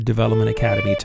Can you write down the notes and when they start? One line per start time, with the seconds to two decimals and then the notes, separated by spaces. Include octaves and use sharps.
0.23 A4
0.59 D5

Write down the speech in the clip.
Development Academy. It's